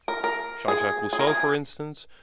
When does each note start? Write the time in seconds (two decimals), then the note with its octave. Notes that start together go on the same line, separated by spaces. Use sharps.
0.08 A#4
0.24 A#4
0.68 G#4
1.13 G#4
1.19 A#4
1.27 G#4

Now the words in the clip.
Jean Jacques Rousseau, for instance,